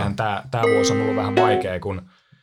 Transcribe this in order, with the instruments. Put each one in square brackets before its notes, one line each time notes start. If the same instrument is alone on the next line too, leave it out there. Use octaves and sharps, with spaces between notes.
[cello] C4 [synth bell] A#4 B6
[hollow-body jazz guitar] F#4 C#5 E5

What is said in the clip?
tämä, tämä vuosi on ollut vähän vaikea, kun,